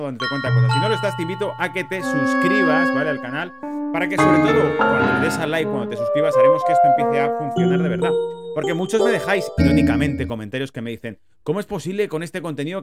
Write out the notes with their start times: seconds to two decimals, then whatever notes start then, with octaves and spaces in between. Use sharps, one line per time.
0.20 C#6 F6 A#6
0.46 B2
0.69 A5 F6 F#7
2.00 C4 C#5
3.63 D4
4.18 E2 D3 D#4 G#4 C#6 C7
4.48 A4 A#4 E6 A6 C#7
4.79 A3 C4 C#5 A5 F6
4.99 C2 F#2 C3 G#3
5.58 G#3
5.97 D5
6.32 C5
6.63 F5
6.98 A#3
7.56 F3 F#4
8.02 A#4
8.64 G4
8.99 G4 A4 B4 D5 E5
9.58 E2 A#3 C#4 D4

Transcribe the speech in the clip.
Donde te cuenta cosas. Si no lo estás, te invito a que te suscribas, ¿vale? Al canal, para que sobre todo cuando le des al like, cuando te suscribas, haremos que esto empiece a funcionar de verdad. Porque muchos me dejáis, irónicamente, comentarios que me dicen, ¿cómo es posible con este contenido